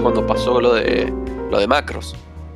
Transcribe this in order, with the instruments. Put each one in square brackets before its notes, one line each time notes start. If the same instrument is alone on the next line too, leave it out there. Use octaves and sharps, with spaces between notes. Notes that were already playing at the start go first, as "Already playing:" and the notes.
Already playing: [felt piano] A#2 A3 C4 [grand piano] A#4
[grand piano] C5
C5
[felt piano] G3 C4 F#4
[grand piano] A#4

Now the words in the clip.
cuando pasó lo de lo de Macros.